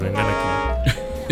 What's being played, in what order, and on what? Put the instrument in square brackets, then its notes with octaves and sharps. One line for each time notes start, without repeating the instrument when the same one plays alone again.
[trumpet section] C#4 G#4 A#4
[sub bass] B1